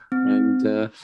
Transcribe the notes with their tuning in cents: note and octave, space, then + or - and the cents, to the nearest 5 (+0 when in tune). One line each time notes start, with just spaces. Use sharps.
C4 -25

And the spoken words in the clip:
and uh,